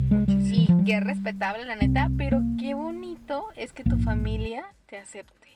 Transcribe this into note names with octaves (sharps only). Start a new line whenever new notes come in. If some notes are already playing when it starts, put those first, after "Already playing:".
Already playing: C2 C3
G#3
G3
E3
F3
G3
C2 C3 C4
A#3
A#1 G#2 A#3